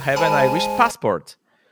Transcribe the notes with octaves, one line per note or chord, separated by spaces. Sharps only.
G#3 C5 G#5 A5 B5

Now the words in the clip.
have an Irish passport.